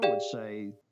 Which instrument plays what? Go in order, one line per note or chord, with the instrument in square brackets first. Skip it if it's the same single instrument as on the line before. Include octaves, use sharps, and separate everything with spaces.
[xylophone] G4 G#4 D5 F5 G5